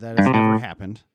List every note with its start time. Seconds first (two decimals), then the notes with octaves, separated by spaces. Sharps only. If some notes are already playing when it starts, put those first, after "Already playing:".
0.18 G2
0.26 C3
0.34 A2